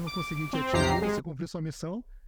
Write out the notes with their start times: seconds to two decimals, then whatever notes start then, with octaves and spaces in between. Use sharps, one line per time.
0.07 D6
0.53 C4
0.73 B1 F2 C3 G4 A#5 C7
1.02 G#3